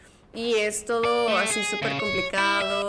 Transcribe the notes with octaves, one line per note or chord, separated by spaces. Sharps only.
D5
A3
G#4
C#3
C#5
E4
E5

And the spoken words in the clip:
Y es todo así súper complicado.